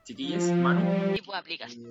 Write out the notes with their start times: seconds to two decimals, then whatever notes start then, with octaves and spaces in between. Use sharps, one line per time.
0.20 F3
0.72 G3